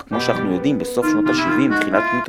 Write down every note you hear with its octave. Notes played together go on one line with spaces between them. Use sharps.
B2 G4
G3
B3
B3
D#3 F4
C3 F4
E4
D#3 F4
G#3 F#4
E4 F4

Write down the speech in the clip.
כמו שאנחנו יודעים, בסוף שנות ה-70, תחילת שנות